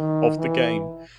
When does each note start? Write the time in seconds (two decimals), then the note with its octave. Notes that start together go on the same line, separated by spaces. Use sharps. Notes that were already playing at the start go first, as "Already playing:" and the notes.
Already playing: D#3
0.39 E3